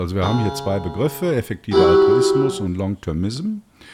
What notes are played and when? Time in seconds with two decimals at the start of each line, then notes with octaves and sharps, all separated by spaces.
0.22 C#3
1.71 F#3 G3 E4 G4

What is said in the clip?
Also wir haben hier zwei Begriffe, effektiver Altruismus und Long-Termism.